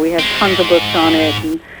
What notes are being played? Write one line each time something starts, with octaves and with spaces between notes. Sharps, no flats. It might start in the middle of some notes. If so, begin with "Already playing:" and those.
G#3 C4
G#2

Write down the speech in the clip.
We have tons of books on it, and